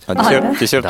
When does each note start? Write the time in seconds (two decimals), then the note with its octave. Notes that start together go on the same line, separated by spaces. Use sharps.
0.16 C4
0.19 A#3
0.22 G#3
0.25 F#4
0.28 C#4